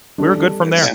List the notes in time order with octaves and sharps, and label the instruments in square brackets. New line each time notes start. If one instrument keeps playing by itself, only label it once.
[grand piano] G3 D4 A4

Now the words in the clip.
We were good from there.